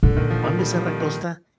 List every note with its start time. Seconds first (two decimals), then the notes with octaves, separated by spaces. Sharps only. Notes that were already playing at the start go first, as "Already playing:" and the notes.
0.03 A#2 D3
0.17 D#3
0.30 F3
0.45 D#3
0.59 G3
0.73 F3
0.86 D#3
1.00 D#3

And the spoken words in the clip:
a Juan Becerra Costa